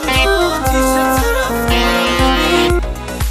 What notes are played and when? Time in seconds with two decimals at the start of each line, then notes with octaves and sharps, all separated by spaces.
0.08 C4
0.25 G4 G5
0.37 F4 F5
0.49 D#4 D#5
0.61 C4 C5
0.74 C4 C5
1.22 A#4
1.35 C5
1.48 A#3 A#4
1.70 F3
2.18 C4 C5
2.34 D#4 D#5
2.43 G5
2.51 D#3 F4 F5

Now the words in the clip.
دو تیش طرف دارم ببین.